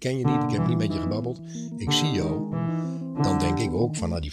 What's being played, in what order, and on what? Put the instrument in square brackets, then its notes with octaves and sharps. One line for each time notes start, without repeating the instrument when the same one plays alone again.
[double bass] D3 [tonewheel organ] A#3
[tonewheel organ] B2
[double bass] E3 [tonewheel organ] G3
[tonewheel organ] G3
[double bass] E3 [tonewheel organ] D#4
[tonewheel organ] B3
E3
E3
A#3
A#3
[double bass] D3 [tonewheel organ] G4
[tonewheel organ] D#4
[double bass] D#3 [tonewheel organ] G#3
[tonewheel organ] G#3
[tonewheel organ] B2 [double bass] E3
[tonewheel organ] D#4
C4
C4
[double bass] D3 [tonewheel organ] E4
[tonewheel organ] G3
G4
B3
D#3
A3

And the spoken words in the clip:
ken je niet, ik heb niet met je gebabbeld. Ik zie jou. Dan denk ik ook van, nou die